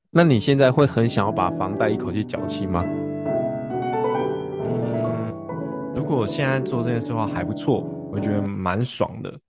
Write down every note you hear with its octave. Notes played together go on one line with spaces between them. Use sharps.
F#2 D3
F#2 C#3 E3
C#2 B2 D4
E3 E4
C#4
F#2 E3 D4
C#4
G4
F#3 F#4
E2 B2
G2 D3 A3 A4
G2 D3 E4 E5
C#2 B2 E4 E5
C#2 B2 F#4 F#5
F#4 F#5
A4 A5
B4 B5
F#2 D3 G4 G5
G4
C#2 C#3 E3 A3 A4
F#3 F#4
D4 D5
E4 E5
G2 E3 C#5 C#6
D2 C#3 E3 B4 B5
C#4 C#5
B3 B4
C#4
D2 C#3 E3 D4
D4
E3 E4
B3 B4
F#2 D3 A3 A4
G3 G4
F#3 F#4
E3 E4
E2 D3 D4
C#4
D4
D4
C#2 C#3 E3
F#2 C#3 E3
C#2 B2 D4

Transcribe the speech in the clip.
那你现在会很想要把房贷一口气缴清吗？嗯，如果现在做这件事的话还不错，我觉得蛮爽的。